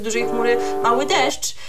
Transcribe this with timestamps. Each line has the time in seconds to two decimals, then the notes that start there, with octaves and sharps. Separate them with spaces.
0.14 F#4
0.19 D3 G4
1.09 C#3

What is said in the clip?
dużej chmury mały deszcz